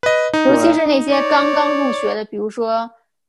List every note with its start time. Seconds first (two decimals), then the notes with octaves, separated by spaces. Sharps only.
0.03 B4 D#5
0.33 D#4
1.11 C#5 D5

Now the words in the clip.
对尤其是那些刚刚入学的，比如说